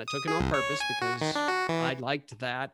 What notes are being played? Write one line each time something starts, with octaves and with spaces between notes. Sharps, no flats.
D#6
G#4
C2
C#5
G#5
F#4
D#3
D4
F#4
E3